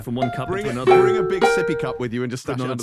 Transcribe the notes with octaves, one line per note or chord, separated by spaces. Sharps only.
F5
F#4 A4 G5
A#4 G5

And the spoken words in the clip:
from one cup bring into a, another. Bring a big sippy cup with you and just stash Put it it on under